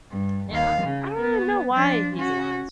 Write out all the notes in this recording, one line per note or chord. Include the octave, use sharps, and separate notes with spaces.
G2
D#2 F5
C#3
B3
F3 D4
C#4 F#4